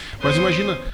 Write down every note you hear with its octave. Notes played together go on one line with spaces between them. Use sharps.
E2 C#4 C5 C6 D#6